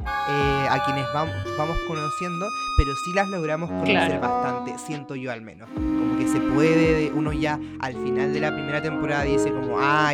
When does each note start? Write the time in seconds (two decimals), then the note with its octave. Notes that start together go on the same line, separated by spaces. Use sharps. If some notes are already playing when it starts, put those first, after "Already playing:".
0.06 C#5 G#5 D6 F#6
0.70 D5
1.27 G2
1.45 F4 D5
1.95 D#6
3.66 F#2
4.21 B3
5.68 C4 D#4
7.90 A3 F#4
8.39 D#3 F5
8.88 D#3 C4
9.21 D#4 G#4
9.66 D#4 G#4